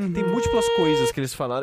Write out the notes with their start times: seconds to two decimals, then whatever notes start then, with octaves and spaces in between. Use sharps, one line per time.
0.14 A#4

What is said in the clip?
Tem múltiplas coisas que eles falaram.